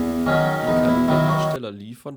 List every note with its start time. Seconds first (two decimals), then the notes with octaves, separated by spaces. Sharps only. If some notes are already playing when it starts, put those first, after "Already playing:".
Already playing: E2
0.26 D#3 F#3 C#4
0.67 E2 D#4
0.88 E4
1.08 D#3 F#3 E4
1.29 F#4